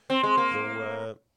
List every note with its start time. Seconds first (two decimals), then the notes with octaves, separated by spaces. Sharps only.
0.10 C4
0.23 G#3
0.37 A#3